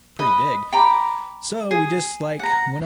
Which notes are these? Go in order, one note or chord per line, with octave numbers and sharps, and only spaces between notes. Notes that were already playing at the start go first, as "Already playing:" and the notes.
B4 D#5
G5 A#5 B5 D6
G#4
F#5 A#5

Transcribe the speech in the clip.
pretty big. So we just like went